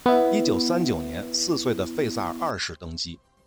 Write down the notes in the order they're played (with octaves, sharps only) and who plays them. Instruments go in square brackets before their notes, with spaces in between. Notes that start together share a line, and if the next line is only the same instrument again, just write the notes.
[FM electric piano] B3 E4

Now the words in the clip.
一九三九年，四岁的费萨尔二世登基，